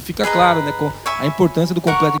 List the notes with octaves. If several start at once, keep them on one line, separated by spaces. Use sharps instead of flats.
G#4 B4 D#5 A#5
C#5 E5 G#5 B5
A#4 C#5 F#5 C#6